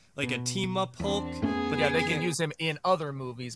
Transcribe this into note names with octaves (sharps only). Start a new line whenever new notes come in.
B2
E2 C4 D4
F2 A3 B3 C#4 G#4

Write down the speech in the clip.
like a team up Hulk, but yeah, they, they, can use him in other movies,